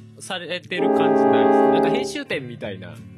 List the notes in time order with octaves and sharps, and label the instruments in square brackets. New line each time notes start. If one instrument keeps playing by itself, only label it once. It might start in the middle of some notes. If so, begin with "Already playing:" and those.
[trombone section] A3 C#4 D#4 G4 G#4